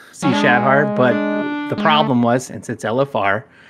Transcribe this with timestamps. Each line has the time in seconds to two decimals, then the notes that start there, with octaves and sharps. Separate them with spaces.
0.23 F#3 C#4
0.32 G#3 D4
1.10 D4
1.78 G#3
1.89 A3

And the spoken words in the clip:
See Shadhar, but the problem was since it's LFR,